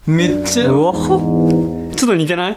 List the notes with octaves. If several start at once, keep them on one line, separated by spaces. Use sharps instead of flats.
F#2 D4
E2 G#2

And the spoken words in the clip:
めっちゃ。うわはちょっと似てない？